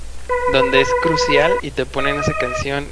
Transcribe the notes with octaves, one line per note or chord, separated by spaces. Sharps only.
B4
D#5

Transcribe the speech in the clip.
donde es crucial y te ponen esa canción.